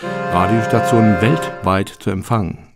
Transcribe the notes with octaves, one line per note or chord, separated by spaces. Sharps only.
C#3 F3 G3 F4 C5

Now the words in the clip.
Radiostationen weltweit zu empfangen.